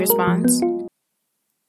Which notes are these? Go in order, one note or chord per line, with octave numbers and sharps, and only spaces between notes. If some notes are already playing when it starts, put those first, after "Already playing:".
Already playing: F#3 G#3 A#3
A#4
F3
B3
F4